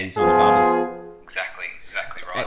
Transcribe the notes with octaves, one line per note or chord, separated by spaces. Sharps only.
F3 B3 F4 G#4